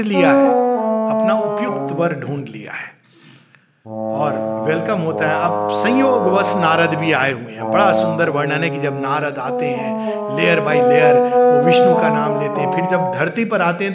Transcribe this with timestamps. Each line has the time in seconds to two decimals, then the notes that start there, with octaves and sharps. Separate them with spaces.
0.14 C#4
0.45 B3
0.76 A3
1.38 G#3
1.70 C#3
3.87 A2
5.11 G#2
7.59 A2
8.21 C#3
9.46 B3
9.76 A3
10.07 G#3
10.69 B3
11.00 B3
11.31 B3
11.63 B3
11.93 A3
12.24 G#3
12.55 F#3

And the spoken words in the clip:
लिया है, अपना उपयुक्त वर ढूंढ लिया है। और वेलकम होता है। अब संयोगवश नारद भी आए हुए हैं। बड़ा सुंदर वर्णन है कि जब नारद आते हैं लेयर बाय लेयर वो विष्णु का नाम लेते हैं, फिर जब धरती पर आते हैं